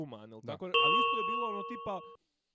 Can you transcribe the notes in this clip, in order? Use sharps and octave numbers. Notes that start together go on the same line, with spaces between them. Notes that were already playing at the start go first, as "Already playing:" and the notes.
A#4 C#6 E7 F7 G7